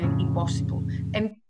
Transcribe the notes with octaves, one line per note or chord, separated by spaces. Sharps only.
F2 A2 C#3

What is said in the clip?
an impossible. And